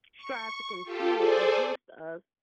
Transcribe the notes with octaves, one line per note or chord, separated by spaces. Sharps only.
C#6
F4 G4 A4
G#4 A4 C5 D5 G#5